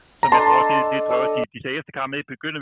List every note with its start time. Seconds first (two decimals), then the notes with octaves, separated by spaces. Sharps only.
0.23 A#5
0.32 D4 A4 D#5 A5 C6
1.09 D4 A4 D#5